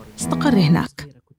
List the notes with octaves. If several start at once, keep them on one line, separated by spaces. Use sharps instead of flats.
E2 D#3